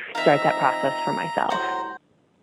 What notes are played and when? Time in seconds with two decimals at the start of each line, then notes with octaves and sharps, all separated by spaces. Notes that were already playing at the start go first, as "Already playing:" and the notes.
0.15 F3 C4 D#4 E5 F5 A#5
1.50 A2 G3 F#4 C5 A#5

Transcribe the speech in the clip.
start that process for myself.